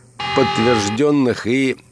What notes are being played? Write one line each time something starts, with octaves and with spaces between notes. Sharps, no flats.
G4 G#5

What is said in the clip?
подтвержденных и